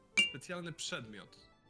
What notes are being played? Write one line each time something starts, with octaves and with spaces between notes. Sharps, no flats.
D7 F7